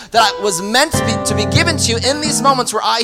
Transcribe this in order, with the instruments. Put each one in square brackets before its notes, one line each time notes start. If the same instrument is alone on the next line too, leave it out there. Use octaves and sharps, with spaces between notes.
[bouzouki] B4
[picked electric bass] G2 C#3 A3 [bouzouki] C4 D4 G4
[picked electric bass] F#2 C3 G#3
[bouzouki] B3
[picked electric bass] D#3 A3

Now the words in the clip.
that was meant to be, to be given to you in these moments where I